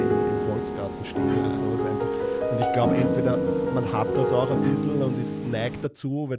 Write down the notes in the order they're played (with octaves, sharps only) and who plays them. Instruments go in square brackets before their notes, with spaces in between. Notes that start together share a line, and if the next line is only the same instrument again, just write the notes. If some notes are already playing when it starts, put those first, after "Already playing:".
Already playing: [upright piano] F1 D#2 C#3 G#3 B3 F#4 G#4 A#4
G#4
C#2 C#3 G#3 C#4 F#4
G#4
F#4
G#4
A#4
B4
D#5
F#5
F#1 F2 D#3 A#3 C#4 D#5
B4
B4
A#4
A#4
B4
F#4
G#4
A#4
A#4
G#2 D#3 G#3 C#4 G#4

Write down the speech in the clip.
im, im Volksgarten stehen ja. oder so. Also einfach, und ich glaube, entweder man hat das auch ein bisschen und ist neigt dazu, weil